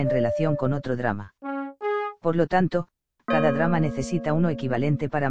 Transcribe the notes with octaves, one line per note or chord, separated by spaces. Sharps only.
D5
C#4
G#4
A#3 C#5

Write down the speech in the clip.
en relación con otro drama. Por lo tanto, cada drama necesita uno equivalente para